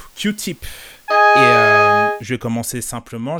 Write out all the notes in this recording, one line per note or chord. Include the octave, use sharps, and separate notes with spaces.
G#4 D#5 G#5